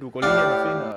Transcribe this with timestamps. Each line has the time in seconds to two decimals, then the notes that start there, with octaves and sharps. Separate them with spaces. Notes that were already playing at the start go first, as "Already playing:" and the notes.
0.22 A2 G4 D5 F5 F#5